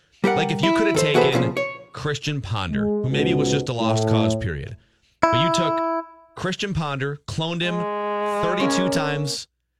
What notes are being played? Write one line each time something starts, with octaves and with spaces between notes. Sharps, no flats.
G3 G4 A#4 F#5
E4
D#3 A4 C5
E3 F#4 G#4 A4 B4 C5
A#2 C#3 E3 F3
C#5
G#3
C#2 G#2 B2
A2
E4
G#3
A#3 C#4